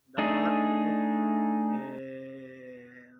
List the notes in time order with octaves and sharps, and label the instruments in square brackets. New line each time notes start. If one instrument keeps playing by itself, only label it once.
[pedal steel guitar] A3 D4 D#4 G#4